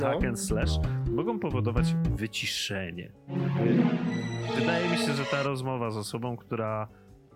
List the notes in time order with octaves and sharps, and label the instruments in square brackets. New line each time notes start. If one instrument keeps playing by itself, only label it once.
[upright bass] G3
E3
D#2
C3
F4
G#2
E3
A#1
[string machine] C#3 F3 F#3
E3 F3 G#3 A#3 B3
A#2 B6
A#3 A4 D#5 E5 G#5 A5
C#5 B5 C6 F6 A#6